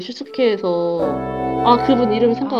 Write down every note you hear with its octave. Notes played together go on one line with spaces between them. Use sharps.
A4
C2 E4 A4 C#5 D5 F#5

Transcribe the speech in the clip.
슈스케에서 아 그분 이름이 생각